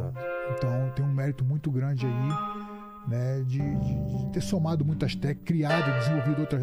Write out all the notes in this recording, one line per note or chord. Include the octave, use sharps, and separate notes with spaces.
F4 G#4 C5
G#3
D#6
D2 G2 G3
G3
F#3 D4
G4 A#4 D5 E5 A5